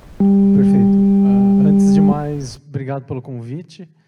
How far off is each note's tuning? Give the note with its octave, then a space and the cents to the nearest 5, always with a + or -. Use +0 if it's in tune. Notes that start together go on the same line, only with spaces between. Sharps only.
G3 +15